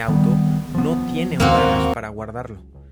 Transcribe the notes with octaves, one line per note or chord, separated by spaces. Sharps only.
D#3 G3 B3
F3 B3
D#2 G#2 A#3 C4 F#4